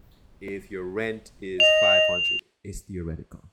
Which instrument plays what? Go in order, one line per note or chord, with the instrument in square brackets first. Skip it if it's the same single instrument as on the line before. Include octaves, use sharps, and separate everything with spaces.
[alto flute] D#5 [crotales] F7